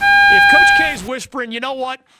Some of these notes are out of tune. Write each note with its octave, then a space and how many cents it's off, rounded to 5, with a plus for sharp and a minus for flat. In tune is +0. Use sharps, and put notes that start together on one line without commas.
G5 +45